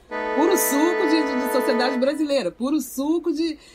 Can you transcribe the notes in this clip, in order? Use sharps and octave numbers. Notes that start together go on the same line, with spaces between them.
A3 B3 D#4 A4 B4